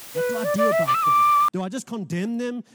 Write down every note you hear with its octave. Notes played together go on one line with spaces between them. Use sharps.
B4
D5
D5
E5
D6
E6
D6